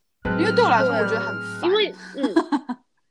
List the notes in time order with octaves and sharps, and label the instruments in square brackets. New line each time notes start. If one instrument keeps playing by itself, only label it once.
[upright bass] A2 [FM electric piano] F#3 A5 F#6 [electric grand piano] G#3 C4 B4 [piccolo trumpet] F6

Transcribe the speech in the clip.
因为对我来说，我觉得很烦。因为，嗯，